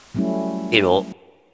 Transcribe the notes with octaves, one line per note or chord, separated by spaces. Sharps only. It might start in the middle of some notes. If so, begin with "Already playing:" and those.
F#3 G3 A3 C#4 E4